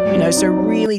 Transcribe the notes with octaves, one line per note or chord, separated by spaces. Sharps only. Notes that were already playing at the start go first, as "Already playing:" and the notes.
Already playing: F#3 D5
C4
D#4
F#3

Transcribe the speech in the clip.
Mm. You know, so really